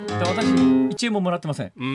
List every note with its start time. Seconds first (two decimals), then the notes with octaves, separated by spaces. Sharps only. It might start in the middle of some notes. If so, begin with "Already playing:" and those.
Already playing: G#3
0.08 G#2
0.25 D#3
0.41 F2
0.57 C3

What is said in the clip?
で私1円ももらってません。